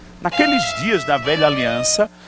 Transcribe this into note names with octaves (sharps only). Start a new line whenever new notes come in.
F5
E5
D5
D#5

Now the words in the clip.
Naqueles dias da velha aliança,